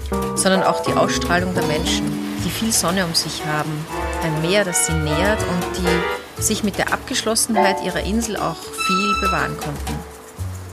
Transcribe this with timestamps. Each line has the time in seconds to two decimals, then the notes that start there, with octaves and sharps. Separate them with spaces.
0.12 C2 G3 A#4 D6
0.54 B4 D5 E5 G5 A5
0.86 B2 B3 C4 G#4 C#6
1.54 A#2 D3 E3 A#3 C4 A#4
1.84 G#3 D4
3.88 E3 F3 A5
4.32 D#3
4.66 A#4 F#5
5.05 D4 A#4 D#5 E5
5.37 F#3 A#3 F4
5.84 G4 G#4 A#4 B4 D5 F5
7.54 F4 F#4 D5 F5 F#5 A5
8.77 E6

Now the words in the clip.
sondern auch die Ausstrahlung der Menschen, die viel Sonne um sich haben, ein Meer, das sie nährt und die sich mit der Abgeschlossenheit ihrer Insel auch viel bewahren konnten.